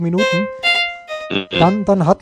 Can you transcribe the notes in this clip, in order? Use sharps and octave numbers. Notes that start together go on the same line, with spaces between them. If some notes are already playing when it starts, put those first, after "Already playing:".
C5
F5
D#5
C5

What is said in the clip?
Minuten. Mhm. Dann, dann hat